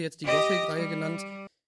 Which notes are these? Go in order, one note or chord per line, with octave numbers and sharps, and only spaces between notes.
G4 D#5
G3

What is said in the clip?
jetzt die Gothic-Reihe genannt.